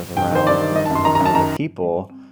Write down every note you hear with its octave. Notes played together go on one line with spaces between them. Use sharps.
G2 G5
D#3 C5
G2 D5
D#3
D#3 D#5
A5
F#2 C6
D#3 A#5
A#5
F#2 A5
D#3 A#5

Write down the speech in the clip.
was around one of the people.